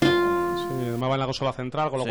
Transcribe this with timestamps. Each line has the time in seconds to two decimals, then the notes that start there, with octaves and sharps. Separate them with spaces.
0.02 F4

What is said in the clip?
con... Sí, además va en la consola central, con lo Sí.